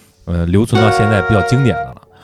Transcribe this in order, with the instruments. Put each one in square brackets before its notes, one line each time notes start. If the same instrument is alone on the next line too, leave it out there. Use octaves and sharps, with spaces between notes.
[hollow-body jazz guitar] F#4 [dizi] A#4 [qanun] C#5 F#5 [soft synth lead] F5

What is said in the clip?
呃，留存到现在比较经典的了。